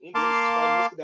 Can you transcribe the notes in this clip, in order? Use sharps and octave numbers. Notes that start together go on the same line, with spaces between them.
A#3 F5 A5 C6 D6